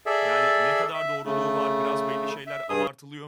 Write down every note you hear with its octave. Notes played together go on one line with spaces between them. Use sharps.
G#4 A4 D5 E5
E5
C#3 A3
E5
G2 G#4 D#6